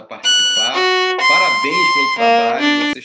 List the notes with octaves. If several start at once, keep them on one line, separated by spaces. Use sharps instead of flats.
F#6
F#4
C6
C6
A#3
D4